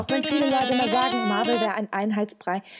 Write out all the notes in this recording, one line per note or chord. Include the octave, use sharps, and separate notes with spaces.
D#4
D#4
C#4
D#4
C#4
B3
B3
C#4
D#4
F4
F4
F#4
D#4
F4